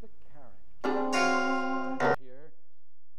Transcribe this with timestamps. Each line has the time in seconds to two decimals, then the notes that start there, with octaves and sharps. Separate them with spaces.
0.84 G3 C4 D4 G#4
1.13 F4 F#4 C#5
2.00 C#2 B3 C#4 D4 A#4